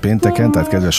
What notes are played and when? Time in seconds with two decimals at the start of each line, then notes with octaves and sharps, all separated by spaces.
0.22 F4
0.40 D4
0.59 D#4